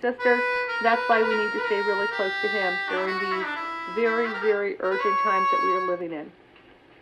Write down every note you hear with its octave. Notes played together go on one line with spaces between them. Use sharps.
B4
A#4
B4
A#4
B4
A#4
B4
A#4
G4
D4
E4
F#4
F#4
E4
D4
E4
E4
G4
A#4
G4
A#4
B4
C#5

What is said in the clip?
sisters. That's why we need to stay really close to Him during these very, very urgent times that we are living in.